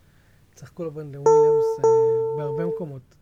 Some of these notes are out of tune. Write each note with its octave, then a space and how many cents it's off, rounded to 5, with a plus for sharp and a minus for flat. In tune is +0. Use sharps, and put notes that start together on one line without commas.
A4 +30
A4 +30